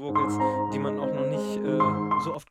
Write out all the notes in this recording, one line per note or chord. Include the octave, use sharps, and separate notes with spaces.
G#2
C6
G#2
C4 A#5
G#2
G#3
D#4
C4
C4
G#3
G#3
D#3
G#2 C6
G#2
C6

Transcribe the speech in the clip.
Vocals, die man auch noch nicht äh, so oft